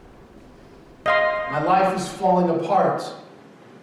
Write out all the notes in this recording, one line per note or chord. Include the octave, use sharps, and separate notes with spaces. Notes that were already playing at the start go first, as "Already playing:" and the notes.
D#5 F5 C6